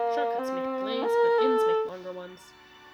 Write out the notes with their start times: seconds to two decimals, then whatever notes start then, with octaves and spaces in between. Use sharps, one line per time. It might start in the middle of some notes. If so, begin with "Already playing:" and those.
Already playing: A#3
0.38 C4
1.05 A#4
1.38 A4